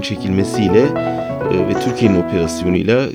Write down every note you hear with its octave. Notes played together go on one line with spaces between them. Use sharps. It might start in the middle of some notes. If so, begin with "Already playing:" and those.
Already playing: C#4
B2
A3 E4
F#4
B2
A4
E3 B4
E5
E2 F#5
E5
C#3 C#5
B4
A4
C#4
E4
B3 F#4
F#4
E2
E4
E3
E2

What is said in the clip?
çekilmesiyle ve Türkiye'nin operasyonuyla